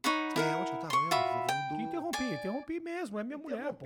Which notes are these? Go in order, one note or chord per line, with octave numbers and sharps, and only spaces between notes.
D#4 C#5 F#5 B5
E4 A#4 F#5
C6 C#6
F4 F#4 E5 B5
G5
D5 G#5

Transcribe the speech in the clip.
é, onde que eu tava mesmo? Você tava falando do... Te interrompi, interrompi mesmo, é minha mulher, pô.